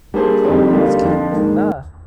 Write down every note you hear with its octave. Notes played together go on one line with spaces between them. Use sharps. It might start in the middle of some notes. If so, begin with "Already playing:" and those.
G3 A#3 D4 G#4 C5
F2 D3 G3 C4 D#4
D3 G3 A#3 F4
F2 D3 F3
G#2 D#3 A#3